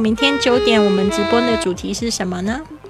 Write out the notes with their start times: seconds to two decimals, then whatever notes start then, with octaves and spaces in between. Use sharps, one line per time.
0.17 A#4
0.48 G#4
1.10 E4